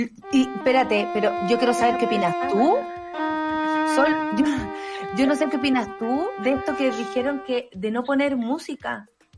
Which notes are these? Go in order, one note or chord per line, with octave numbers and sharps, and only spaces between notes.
G4
D#4
F4
D#4
G4
G4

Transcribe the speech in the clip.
Y espérate, pero yo quiero saber qué opinas tú. Sol, yo, yo no sé qué opinas tú de esto que dijeron que de no poner música.